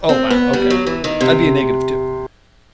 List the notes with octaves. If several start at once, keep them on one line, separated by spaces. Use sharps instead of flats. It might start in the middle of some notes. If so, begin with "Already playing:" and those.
C4
B3
G3
F#3
E3
D#3
C3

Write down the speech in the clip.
Oh wow. Okay, I'd be a negative two.